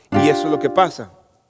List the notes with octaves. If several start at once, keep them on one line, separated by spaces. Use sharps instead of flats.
D4 F4 G4